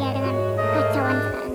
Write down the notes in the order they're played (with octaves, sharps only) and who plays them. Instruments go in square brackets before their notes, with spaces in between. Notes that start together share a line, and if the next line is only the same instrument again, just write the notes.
[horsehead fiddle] F#4
[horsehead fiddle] A3 A#3 [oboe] D#5
[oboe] D4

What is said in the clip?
ya dengan kacauan sekarang